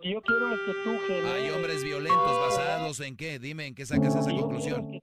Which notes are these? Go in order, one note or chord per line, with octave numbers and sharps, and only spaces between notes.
G4 F6
B4 F5 C#6
D3 A3 C4 C#4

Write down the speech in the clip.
que yo quiero es que tú generes. Hay hombres violentos, ¿basados en qué? Dime en qué sacas esa conclusión. Yo quiero es